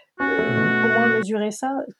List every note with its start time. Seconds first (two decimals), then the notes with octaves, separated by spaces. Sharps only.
0.19 C#4 F#4
0.38 A3
0.57 B2